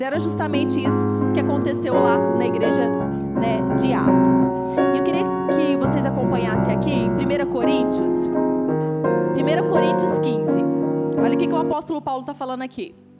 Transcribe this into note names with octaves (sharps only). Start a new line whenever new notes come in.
G#2
F3 C4
G#2
F3 C4
A#2
F#3 C#4 G#4 C#5
A#2
F#3 C#4 G#4 C#5
C#2
C3 F#3 C4
C#2
C3 F#3 C4
F#3
C#4 F#4 C#5
F#3
C#4 F#4 C#5
C2
A#2 F#3
C2
A#2 F#3
F3
C4 D#4 G#4
F3
C4 D#4 G#4
D#3
F#3 A#3 F4 C5
D#3
F#3 A#3 F4 C5
D#3
A#3 C#4 F4
D#3
A#3 C#4 F4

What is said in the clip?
Era justamente isso que aconteceu lá na igreja né, de Atos. E eu queria que vocês acompanhassem aqui, em 1 Coríntios, 1 Coríntios 15. Olha o que, que o apóstolo Paulo está falando aqui.